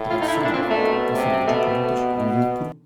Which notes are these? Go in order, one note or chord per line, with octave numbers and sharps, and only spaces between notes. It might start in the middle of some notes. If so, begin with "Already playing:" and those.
Already playing: A2
F4
D#4
E4
A#2 D4
C4
A3
B2
C3
B2 A3
B2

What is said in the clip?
tradicional. Afinal de contas, lucro